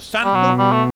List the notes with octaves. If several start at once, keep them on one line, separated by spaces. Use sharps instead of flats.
G3
B2 F#3
G3
A3